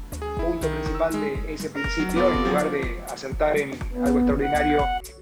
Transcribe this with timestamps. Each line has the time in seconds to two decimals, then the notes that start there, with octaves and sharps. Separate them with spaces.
0.22 G#4
0.39 E4
0.63 D#3
0.95 E6
1.14 G#3
1.75 A#4
2.00 F#3
2.16 B3 F4 A4 D5
2.45 F3 F#3
3.93 B3
4.42 F#5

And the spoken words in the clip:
punto principal de ese principio, en lugar de acertar en algo extraordinario,